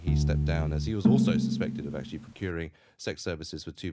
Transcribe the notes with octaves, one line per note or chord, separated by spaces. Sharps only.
D2
C3 G3 A3 A#3